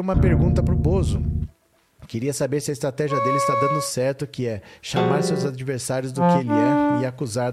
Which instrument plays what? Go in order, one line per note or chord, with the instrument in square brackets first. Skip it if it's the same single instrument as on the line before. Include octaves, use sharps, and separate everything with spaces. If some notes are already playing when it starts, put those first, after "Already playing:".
[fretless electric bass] F1 D2 A#2
[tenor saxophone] C#5
[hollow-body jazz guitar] F3 G3 F#4 G#4 A5
[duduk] F3
D4